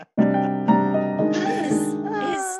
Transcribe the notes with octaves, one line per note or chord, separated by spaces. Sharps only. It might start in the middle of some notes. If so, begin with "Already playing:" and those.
C3 G3 D4 D#5
G5
C3 G3 D4 A#5
D#5
D#3 G#3 D4 D#5
G5
D#3 G#3 D4